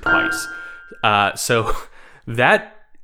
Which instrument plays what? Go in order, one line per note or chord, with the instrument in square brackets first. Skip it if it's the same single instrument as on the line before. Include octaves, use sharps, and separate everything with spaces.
[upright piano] F6 G6